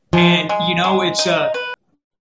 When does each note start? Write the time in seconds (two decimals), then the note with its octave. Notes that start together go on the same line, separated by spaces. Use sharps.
0.13 F3 G#3
0.49 G#3
0.84 G#3
1.19 D#4
1.54 B4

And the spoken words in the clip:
And, you know, it's, uh,